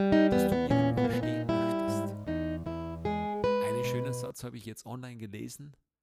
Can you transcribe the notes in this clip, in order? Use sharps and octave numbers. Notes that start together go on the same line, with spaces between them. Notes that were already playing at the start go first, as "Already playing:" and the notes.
Already playing: G3
D#4
E2 B3
B3
A#2 C#4
B3
A#3
A#2 B3
D#4
G3 E4
G#2
E2 D#4
E2 E4
G#3 G#4
G#3 B4
B2